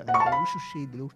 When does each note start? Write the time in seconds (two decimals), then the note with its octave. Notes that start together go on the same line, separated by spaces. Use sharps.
0.08 F#5
0.14 C#6
0.20 A5
0.26 F5
0.32 B5